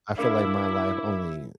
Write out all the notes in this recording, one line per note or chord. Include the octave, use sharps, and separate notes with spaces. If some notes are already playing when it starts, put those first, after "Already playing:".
D4 E4 A#4 F5 D6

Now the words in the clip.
I feel like my life only